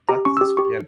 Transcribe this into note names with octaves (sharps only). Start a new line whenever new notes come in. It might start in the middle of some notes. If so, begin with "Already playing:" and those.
G4 A#5
C#4 C#6
G4 E6
G4 C#6